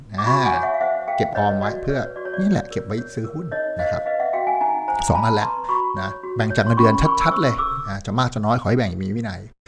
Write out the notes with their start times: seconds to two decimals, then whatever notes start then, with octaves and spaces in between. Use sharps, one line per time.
0.18 D6
0.26 F#4 B5 C#6
0.44 F#5 G#5
0.53 C#5
0.63 E5 F#5
0.74 F5
0.81 C5 E5 F#5
1.08 A4 F5 G5
1.35 B4 C#5 D#5
1.62 F#4 D5
1.89 B4 C#5
2.16 F#4 D5
2.25 C#5
2.34 D5
2.43 C#5
2.71 A#4
2.98 C#5
3.24 A#4
3.52 D#4 C#5 D#5
3.79 C5 D#5 F5
4.06 B4 D#5 F5
4.20 E5 F#5
4.33 F#4 F5 G5
4.47 F#5 G#5
4.61 D#4 G#5 A#5
4.88 C5 G#5 A#5
5.08 A#5
5.15 F4 A5 B5
5.42 B4 A#5 C6
5.69 F#4 B5 C#6
5.96 C#5
6.23 F#4
6.50 C#5
6.67 C6
6.77 C#4 B5 C#6
7.04 A#4 B5 C#6
7.21 E6
7.31 C5 C#6 D#6
7.58 A4 D6 E6